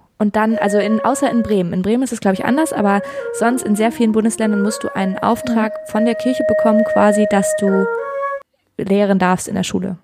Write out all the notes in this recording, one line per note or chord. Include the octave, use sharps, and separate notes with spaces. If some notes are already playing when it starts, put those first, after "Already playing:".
D#5
C#5
C#5
C#5
C#5
A#4
F4
D#4
F4
A#4
C#5
D#5
D#5
A#4
C#5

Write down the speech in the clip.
und dann, also in, außer in Bremen. In Bremen ist es, glaube ich, anders, aber sonst in sehr vielen Bundesländern musst du einen Auftrag von der Kirche bekommen, quasi, dass du lehren darfst in der Schule.